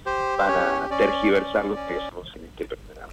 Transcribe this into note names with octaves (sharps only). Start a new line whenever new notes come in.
G4 C5
C5
C#4 C#5
C#4 D5
C#4
C#4